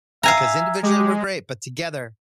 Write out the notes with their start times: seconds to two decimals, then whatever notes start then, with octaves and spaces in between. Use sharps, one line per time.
0.23 E5 F5 G#5 A#5
0.83 G#3 G4